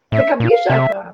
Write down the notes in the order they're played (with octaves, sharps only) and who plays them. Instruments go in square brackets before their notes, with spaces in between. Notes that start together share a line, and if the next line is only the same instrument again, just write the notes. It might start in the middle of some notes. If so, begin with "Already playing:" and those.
[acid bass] A2 [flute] E5
[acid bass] A#2
[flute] F5
[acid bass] C3 [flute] E5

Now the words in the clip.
תקבלי שאת רעה.